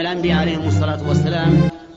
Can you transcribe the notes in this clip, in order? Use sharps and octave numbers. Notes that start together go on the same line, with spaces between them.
D#2 C#3 F3 D5
G2 E3 F5
F#2 D3 F3 F#5
D#2 D3 F3 C5